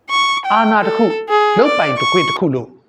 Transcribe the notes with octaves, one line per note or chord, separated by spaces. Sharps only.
C#6
G5
A4
G#4
D5
C#6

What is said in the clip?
အာဏာတစ်ခုလုတ်ပိုင်တစ်ခွင့်တစ်ခုလို့